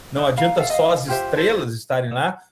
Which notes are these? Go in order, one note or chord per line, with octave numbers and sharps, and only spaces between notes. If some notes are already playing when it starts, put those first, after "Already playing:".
D4 D#4
F5 A#5
A4 E5 F5
D#5 F5
F4 G4 C5 E5
A4 C5